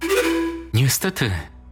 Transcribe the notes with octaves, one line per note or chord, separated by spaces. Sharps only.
E4
G4
B4
E4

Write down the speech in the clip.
Niestety,